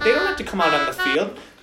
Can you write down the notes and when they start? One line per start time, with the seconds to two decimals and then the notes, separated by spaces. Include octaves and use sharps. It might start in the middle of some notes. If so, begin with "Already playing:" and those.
Already playing: D4
0.60 E4
0.99 F#4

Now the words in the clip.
They don't have to come out on the field.